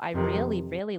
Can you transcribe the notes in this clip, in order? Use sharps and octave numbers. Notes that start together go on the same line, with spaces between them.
F2 C3 D#3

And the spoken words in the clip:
i really really